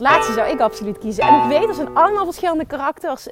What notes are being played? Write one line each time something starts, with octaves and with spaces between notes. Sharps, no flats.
G4 A4 B4 D#5
B2 G#5 A5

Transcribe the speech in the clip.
laatste zou ik absoluut kiezen. En ik weet, er zijn allemaal verschillende karakters.